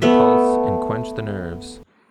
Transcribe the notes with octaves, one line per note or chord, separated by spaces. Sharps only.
A3 B3 E5